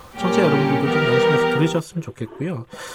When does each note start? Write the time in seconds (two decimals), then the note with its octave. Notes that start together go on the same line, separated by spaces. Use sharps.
0.17 A#2 G3 C#4 G4 A#4
0.84 E3 G3 B3 G4 A#4